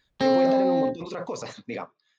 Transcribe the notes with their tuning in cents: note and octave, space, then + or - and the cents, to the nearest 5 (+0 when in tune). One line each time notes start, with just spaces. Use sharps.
C4 +20